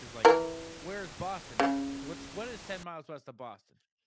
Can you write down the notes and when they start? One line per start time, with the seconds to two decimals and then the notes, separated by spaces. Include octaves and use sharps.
0.25 E3 A#4
1.60 C#3